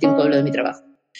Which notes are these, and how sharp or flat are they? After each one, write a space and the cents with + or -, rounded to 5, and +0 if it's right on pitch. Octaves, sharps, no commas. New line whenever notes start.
C#4 +0 D#5 +30